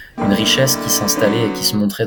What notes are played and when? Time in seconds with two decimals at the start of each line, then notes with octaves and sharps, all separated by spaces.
0.18 B1 D3 A#3 E4 A#4 D5 G5
1.15 F#3 C#4 D#4 B4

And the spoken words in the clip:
une richesse qui s'installait et qui se montrait